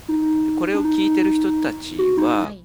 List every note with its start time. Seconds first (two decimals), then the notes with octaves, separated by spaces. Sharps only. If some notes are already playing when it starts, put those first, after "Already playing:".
0.09 D#4
0.74 D4
0.85 D#4
1.99 F#4
2.17 D#4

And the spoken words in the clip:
でこれを聞いてる人たちは、はい。